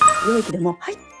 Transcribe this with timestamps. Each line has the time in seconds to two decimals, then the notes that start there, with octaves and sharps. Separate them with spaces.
0.01 D#6
0.08 D#5
0.14 F6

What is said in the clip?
美容液でも入っ